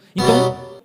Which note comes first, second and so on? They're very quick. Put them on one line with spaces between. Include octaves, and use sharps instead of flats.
B3 B2 G3 F#3